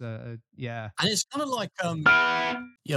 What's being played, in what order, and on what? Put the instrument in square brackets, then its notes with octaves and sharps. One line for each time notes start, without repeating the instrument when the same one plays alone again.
[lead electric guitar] B3 E4 [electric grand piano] F6 D7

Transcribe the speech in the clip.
Uh, uh, yeah. and it's kind of like um, yeah.